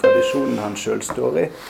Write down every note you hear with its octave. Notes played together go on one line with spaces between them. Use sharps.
C5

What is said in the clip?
tradisjonen han sjøl står i,